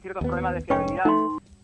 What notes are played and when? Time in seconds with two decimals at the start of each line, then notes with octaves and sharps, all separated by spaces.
0.21 D#2 B3
0.70 F1 G#2 C#4 B4 G5 C#6
1.05 A3 D#4 C6